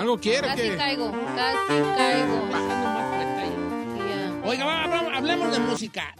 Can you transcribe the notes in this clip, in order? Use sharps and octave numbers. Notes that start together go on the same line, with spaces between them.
D4
F3
D2
D3
D4
D3
D4
A#3
C3
A#4
G4
D3
G4
C4
D3
G2
D4
G2
G4
D4
C3
G4
D4
F2
D4
A#3
A#2
G4
D4
A#2
C4
F3
D2
F4
A#3
A#2
D3
A#3
D3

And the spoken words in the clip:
¿Algo quiere Casi qué? caigo, No. casi caigo. Estás pensando más poeta yo. Ya. Oiga, va, hablamos, hablemos de música.